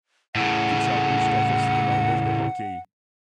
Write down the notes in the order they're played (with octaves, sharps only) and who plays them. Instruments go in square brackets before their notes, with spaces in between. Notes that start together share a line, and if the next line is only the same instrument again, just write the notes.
[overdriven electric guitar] A2 C#3 [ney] F#5